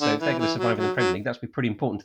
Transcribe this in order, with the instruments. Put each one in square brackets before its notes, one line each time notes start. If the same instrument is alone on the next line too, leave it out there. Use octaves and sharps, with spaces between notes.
[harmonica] D3
E3
E3
F#3
F#3
F#3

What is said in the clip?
So if they're going to survive in the Premier League, that's be pretty important to